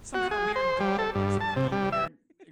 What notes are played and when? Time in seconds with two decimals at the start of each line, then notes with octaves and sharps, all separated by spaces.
0.14 F#4
0.31 G#4
0.56 C5
0.80 G3
0.99 A4
1.15 G2
1.41 A5
1.56 C3
1.72 G3
1.92 E5